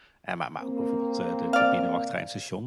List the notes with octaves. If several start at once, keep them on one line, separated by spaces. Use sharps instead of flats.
A#3 C4
D5 F5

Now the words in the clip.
maar, maar ook bijvoorbeeld de, de binnenwachttreinstation.